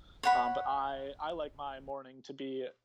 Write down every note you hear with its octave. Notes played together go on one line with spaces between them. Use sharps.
C#5 F#5 B5